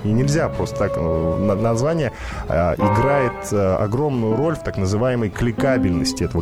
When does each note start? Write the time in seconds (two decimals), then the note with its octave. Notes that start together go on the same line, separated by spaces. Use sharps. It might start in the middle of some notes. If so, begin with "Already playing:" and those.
0.11 C#2 C3 G#3 C#5
2.79 G3 C5 A5 A#5
4.31 E4
5.58 C4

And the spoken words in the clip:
И нельзя просто так... Э, название а, играет а, огромную роль в так называемой кликабельности этого